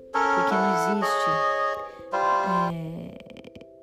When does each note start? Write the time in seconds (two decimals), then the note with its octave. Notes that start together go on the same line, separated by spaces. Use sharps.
0.14 C#4 A4 A#4 C#5
0.51 E4 A4 F#5
1.02 G#4 C#5 D#5
2.13 G3 F4 C5